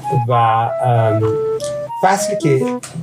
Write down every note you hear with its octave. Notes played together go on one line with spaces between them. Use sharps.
G#5
C6
E5
E5
A4
D5
A#5
D#5
E4
B3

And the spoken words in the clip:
و فصلی که